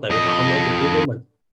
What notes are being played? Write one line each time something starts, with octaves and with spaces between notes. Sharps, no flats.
F2 D#5